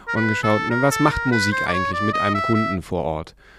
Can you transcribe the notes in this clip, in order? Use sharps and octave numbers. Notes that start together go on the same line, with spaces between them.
A#4
B4
A4
A#4
A4
A#4
B4
C5
D5
C#5
D5
D#5
E5
E5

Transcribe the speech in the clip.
und geschaut, ne, was macht Musik eigentlich mit einem Kunden vor Ort?